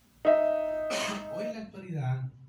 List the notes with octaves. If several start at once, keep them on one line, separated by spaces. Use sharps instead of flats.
D#4 E5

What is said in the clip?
Hoy en la actualidad